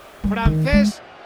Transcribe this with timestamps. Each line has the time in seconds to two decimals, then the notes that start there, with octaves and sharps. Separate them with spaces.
0.24 G3
0.45 D#3
0.73 G#3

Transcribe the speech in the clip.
francés,